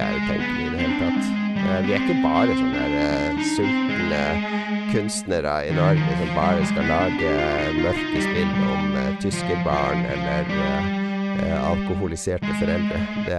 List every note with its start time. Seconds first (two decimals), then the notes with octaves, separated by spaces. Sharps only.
0.01 G#3
0.40 B3
0.78 C4
0.89 D4
1.01 C4
1.17 G#3
1.56 G3
1.84 B3
1.96 C4
2.34 C4
2.73 D4
3.12 D4
3.37 D#4
3.63 C4
3.89 G#3
5.70 D#3
5.96 F3
6.22 F3
6.41 G3
6.61 G#3
6.81 B3
7.00 D4
7.19 G4
7.38 F4
7.58 D#4
7.78 F4
7.97 D#4
8.16 G3
8.35 G3
8.55 G3
9.32 F3
9.71 F3
10.10 F3
10.49 G3
12.43 G#3